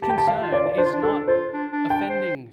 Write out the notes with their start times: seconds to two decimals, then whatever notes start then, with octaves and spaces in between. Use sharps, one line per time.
0.02 G4 A5
0.09 G5
0.18 A5
0.27 F5
0.41 F4
0.52 D5
0.66 D5
0.77 D4 C5
0.86 F4
0.93 D4
1.03 D4 A4
1.28 F4 C5
1.53 D4
1.72 D4
1.90 D4 G5
2.10 C5